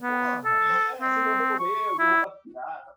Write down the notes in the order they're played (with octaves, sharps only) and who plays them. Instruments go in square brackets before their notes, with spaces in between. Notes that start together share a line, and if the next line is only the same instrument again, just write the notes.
[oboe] B3
A4
C4
C#6
E4